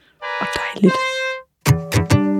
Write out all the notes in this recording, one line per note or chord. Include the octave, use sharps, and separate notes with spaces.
A#4 B4 D5 G#5 A#5
C5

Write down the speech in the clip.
og dejligt.